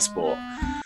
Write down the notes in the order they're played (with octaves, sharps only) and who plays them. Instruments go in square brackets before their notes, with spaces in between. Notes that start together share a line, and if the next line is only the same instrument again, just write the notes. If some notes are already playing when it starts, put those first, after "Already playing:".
Already playing: [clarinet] G#3
C4
B3
D#4
[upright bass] C4 [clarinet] D4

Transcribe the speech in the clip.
sport.